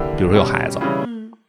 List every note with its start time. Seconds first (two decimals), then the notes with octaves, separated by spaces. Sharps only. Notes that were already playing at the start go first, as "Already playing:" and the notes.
Already playing: D3 A#3 E4 G4
0.33 B2 G3 C#4 G4
0.81 C#3 E3 G3 C#4 E4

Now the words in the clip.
比如说有孩子，嗯，